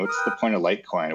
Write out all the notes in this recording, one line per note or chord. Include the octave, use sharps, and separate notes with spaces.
A#4 B4 G5 D#6